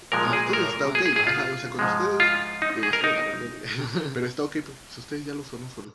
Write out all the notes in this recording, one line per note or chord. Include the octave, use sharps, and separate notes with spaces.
A#2 F3 G#3 A#4
G#4
A#4
G#4
G#4
G#4
F4
G#2 F3 G#3
F4
D#4
G#4
A#4
D#4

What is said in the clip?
con ustedes está ok. Ajá, o sea, con ustedes Digo, está de la verga, güey. Pero está ok porque pues, ustedes ya los conozco.